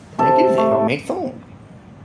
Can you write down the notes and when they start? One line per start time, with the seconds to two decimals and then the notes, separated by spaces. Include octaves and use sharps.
0.18 C3 A4
0.58 A3